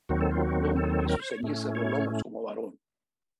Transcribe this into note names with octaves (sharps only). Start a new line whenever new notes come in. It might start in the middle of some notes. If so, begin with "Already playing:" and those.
D#2 D#3 F#3 C4 F#4
A4
F4
F#4
A4
A#4
C5
C#5
A2 A3 C#4
C#5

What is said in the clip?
pero el hombre quiso ceñirse los lomos como varón